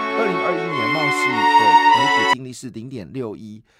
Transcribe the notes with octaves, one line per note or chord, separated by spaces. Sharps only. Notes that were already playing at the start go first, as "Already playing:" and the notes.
Already playing: A3 C#4 F#4 A4 C#6
D4 F#4 A4 C6
A#5
C#4 F#4 A4 B5